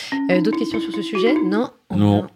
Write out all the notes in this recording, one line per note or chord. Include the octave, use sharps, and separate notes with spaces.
C#4
D#4
E4
E4
E4
F#4
D#4
E4